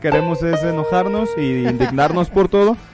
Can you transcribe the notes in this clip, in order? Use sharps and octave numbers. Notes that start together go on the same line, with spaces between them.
B4 C5 A5
A#4 D#5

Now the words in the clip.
queremos es enojarnos y indignarnos por todo.